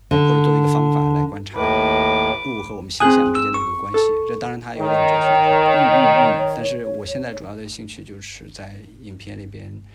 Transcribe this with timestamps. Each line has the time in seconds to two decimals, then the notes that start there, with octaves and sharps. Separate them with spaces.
0.11 D3
1.55 D#2 A2 B4 D6
3.00 C4 G#4 G#5 D#6 F#6
3.35 E6
3.54 C#6
3.94 A4
4.78 D#3 C#5